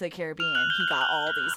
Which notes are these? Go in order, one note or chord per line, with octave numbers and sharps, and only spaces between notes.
F6 F7
F#6 F#7
G6 G7
F#6 F#7
F6 F7
F#6 F#7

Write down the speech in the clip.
of the Caribbean, he got all these